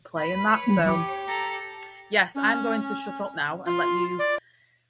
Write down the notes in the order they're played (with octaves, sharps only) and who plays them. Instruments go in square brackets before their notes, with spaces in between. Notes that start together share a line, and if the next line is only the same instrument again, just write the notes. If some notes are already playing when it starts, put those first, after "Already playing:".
[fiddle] B4 [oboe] B5
[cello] C#5
[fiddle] G4 [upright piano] D6
[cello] A4 [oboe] A#5
[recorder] C#4
F4
D5